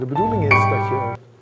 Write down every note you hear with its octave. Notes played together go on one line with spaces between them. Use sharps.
B1 G#2 A5
G3 G5 C#6 C#7 D7